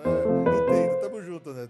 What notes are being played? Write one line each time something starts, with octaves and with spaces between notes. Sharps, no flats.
E2 C5
C3 F3 A3
E2 B4
C3 F3 A3 C5
C5